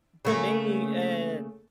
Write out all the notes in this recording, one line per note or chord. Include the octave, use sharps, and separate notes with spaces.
C#3 A3 A#3